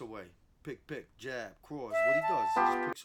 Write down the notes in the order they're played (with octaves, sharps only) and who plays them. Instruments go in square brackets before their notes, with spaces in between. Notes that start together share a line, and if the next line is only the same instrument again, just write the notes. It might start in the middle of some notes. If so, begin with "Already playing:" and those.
[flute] E5
A5
[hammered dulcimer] B3 F4 G4